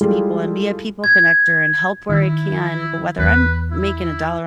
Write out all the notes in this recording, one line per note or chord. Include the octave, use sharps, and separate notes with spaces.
G3 G#3 E4 F4 G#4 A4
G#6
D#3 E4
E2 B4
E4